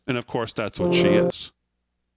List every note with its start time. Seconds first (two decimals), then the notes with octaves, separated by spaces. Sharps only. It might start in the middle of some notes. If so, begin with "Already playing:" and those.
0.81 D2 C3 F3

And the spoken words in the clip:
And of course, that's what she is.